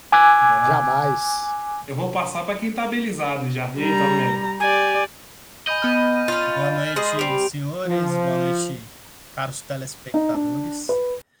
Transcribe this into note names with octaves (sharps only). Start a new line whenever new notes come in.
G#5 D6 E6 F#6 G#6
G3 A#5
G4 D5 G#5
D#5 G#5 B5 G6
B3 B5 F6 G6 D#7
C#4 F4 B5 F6 A6
G#3 G#4 D#5 C6
G3 C4 D7 F7
F3
D#4
D4
B4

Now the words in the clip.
Não? Jamais. Eu vou passar para quem tá abelizado já. E aí, Talmelli? Boa noite, senhores. Boa noite, caros telespectadores.